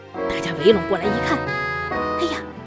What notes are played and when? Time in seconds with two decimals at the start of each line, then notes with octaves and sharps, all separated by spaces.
0.14 F#3 A#3 C#4 E4
0.58 E4
1.03 C#3 F#3 B3 D#4
1.47 G#4
1.91 G#3 B3 D#4 F#4 D#5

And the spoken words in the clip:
大家围拢过来一看，哎呀！